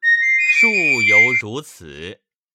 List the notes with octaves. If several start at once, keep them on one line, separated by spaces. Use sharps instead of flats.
A#6
C7
D#7
D7
D#7
D7
C7